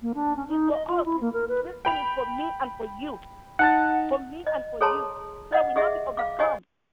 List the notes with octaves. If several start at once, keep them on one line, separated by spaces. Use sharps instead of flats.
A#3
D4
C#4
D#4
D#5
F4
E4
A#3
A#4
B4
G5 B5 F7
D#4 F#5 A5 A6
D#5
G#4 A4 C#5 A5 A#5 C6
D#5 F#5
G4 G#4 D#5 E5
F5 D6
G4 C#5 D#5 G#5